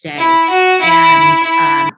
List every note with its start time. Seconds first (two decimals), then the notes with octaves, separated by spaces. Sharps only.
0.18 E4
0.50 F#4
0.81 E4
1.43 E4